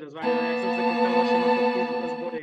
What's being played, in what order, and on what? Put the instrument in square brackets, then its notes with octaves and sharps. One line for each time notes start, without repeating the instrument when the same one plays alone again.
[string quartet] A#3 B3 A5